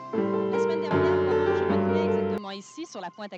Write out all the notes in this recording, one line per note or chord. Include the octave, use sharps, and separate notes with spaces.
A2 G3 A4
A4
A#4
F#2 D3 F#3
A4
G4
A4
G2 F#3 A4
A#4
A4